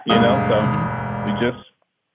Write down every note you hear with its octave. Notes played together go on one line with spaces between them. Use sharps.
E1 D2 G2 G#3 F5 D#6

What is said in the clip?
You know, so Mhm. we just